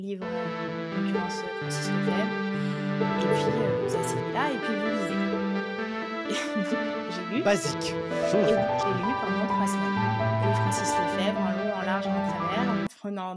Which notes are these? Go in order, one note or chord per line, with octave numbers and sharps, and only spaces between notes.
A3 B4
E3
E3
G3
G4 A4
G4
D3
G3
G4 A4
G3
D3
G3
E4 A4
B4
D3
A4
B2 A4
B4
B2
G4
E3 A4
E3
G4
D4
E4 B4
G3
B4
G3 A4
G4
A3
E4
D4
D4
A3 A4
A3
E4
E4
E3 A4
B4
E3 B4
B4
B3 D5
E5
G4 D5
D5
B2 G5
A5
G4 D6
G4 B5
G3
G3 B5
G4
A2 A5
G5
A2 E5
G4 A5
B5
D4 A5
A5
G4 A5
G3
G3 E5
G4
G3 D5
G3 G5
A5
E3 B5
D6
G3 E6
D6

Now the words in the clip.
livre, euh, en l'occurrence Francis Lefebvre, et puis vous asseyez là et puis vous lisez. Donc, j'ai lu. Basique. Et donc, j'ai lu pendant trois semaines. Le Francis Lefebvre, en long, en large, en travers, en prenant